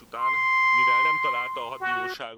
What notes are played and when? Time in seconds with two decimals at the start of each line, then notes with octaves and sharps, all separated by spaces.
0.16 C6
1.81 F#4